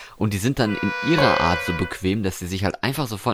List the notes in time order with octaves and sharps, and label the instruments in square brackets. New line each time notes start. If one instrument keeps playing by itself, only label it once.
[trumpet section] A#3 B4
[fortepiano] C5 C#5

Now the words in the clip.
und die sind dann in ihrer Art so bequem, dass sie sich halt einfach sofort